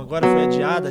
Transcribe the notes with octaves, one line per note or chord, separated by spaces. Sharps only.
F#3 B3